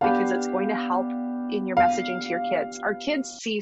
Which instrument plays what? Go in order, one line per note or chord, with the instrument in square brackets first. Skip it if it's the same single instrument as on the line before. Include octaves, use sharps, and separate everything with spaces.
[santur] B3 D4 G4 [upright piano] F5
[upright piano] F5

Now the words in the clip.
because it's going to help in your messaging to your kids. Our kids see